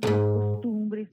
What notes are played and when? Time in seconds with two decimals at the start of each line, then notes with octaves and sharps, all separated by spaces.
0.03 B1 G#2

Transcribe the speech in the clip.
de los costumbres